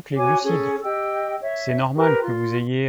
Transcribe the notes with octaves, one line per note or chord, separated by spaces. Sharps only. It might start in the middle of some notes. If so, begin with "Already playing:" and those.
F#4 C#5 G#5 D6
C#4 G#4 A4
G4 D#5 G5 E6
C#5 E5
G4 A#4 B4 G5
F4 C6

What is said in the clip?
que les glucides. c'est normal que vous ayez